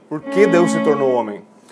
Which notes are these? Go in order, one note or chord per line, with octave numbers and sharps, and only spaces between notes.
A3 C#4